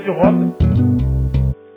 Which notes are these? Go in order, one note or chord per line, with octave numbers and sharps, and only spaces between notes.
F3 B3
D#2 A#2 F#3
G2 B2 B3
C2
C2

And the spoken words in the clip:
de roda.